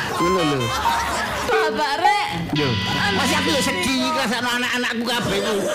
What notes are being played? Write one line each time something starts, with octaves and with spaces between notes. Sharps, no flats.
C6
F#4 D#5
C5
A#5
A4
G#5
F#2 A2 C#4 B4 B5